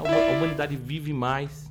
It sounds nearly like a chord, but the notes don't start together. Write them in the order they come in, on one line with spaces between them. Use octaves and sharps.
E5 E4 D5 F4